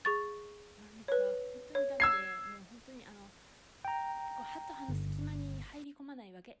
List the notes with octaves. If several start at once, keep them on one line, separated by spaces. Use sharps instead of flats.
G#4 C#6 A6
B4 C#5
C#5
E6 G#6 C7
G5 A#5
G1